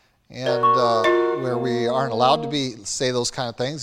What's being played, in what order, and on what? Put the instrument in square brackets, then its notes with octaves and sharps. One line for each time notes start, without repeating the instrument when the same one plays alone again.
[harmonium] F#4 A#4 [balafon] D5
[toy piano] C#6
[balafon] F4 D#5
[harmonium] A#3